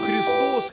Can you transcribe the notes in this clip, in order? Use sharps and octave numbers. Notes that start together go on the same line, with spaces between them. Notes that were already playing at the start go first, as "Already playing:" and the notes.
Already playing: E4 G4
B4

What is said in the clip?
Христос,